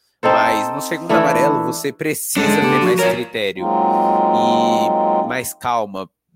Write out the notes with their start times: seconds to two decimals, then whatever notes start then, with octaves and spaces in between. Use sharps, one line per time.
0.23 C4 D#4 A4 C5
1.09 E3 A3 D4 E4
2.37 G#1 G#3 C#4 D4 A4
2.62 C#3 A3 B3 G4
2.81 F3 F#3 F#4
2.99 F4 A#4 C#5
3.57 F#3 G#3 A#3 C4 D#4 F4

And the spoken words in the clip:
Mas no segundo amarelo você precisa ter mais critério e mais calma.